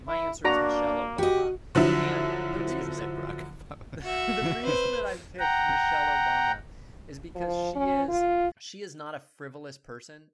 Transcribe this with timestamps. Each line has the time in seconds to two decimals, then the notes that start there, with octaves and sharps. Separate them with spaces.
0.08 E4
0.45 A#3 D4 F#4 A#5
1.18 F#4 G4 D#5
1.75 D3 F3 F#3 E4
4.03 F#4 E5
4.62 B4 C5
5.39 F#5 G5 A#5
7.35 F3
7.75 C#4
8.08 F4